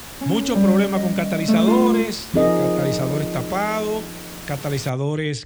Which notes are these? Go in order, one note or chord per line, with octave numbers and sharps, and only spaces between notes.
C#4
G3
D#5
A3
F4
F3 C4 D#4 G#4 A#4 D#5